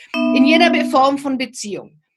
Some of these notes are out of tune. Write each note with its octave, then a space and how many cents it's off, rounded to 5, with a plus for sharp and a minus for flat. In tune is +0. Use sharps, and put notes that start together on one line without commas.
B3 +0 D#4 -35 E5 +0